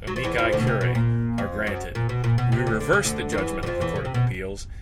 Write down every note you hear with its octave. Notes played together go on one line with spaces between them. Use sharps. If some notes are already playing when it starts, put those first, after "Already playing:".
F#3
F3
E2 E3
F2 F3
D2 D3
B2
C3
B2
A#2
F2
F#2
A#2
B2
A#2
B2
C3
D2 D3
D3
C#3
D2 D3
D#3
E2 E3
E3
F2 F3
E2 E3
C#3
C3
B2